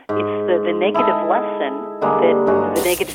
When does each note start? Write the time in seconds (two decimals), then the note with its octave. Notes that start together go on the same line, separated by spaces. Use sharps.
0.09 G#2
0.94 E4 G#4 A4 D#5
2.01 D3 G3 G#3 A#3
2.47 G2 F#3 G#3 F#4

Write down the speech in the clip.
it's the the negative lesson that the negative